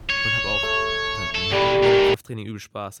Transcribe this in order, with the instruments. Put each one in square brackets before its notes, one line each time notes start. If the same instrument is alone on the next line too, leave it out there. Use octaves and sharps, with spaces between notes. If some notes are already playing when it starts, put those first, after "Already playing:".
[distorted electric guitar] C#5
[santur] A3
[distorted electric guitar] A4
[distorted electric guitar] B2 E3 [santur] G3
[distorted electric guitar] G#2 [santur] G4 A#4 E5